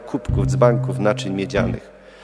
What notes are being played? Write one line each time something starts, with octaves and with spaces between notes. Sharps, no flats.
C3
A#2